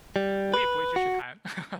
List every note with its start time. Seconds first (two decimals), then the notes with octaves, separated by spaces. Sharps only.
0.16 G3
0.54 B4
0.96 F#4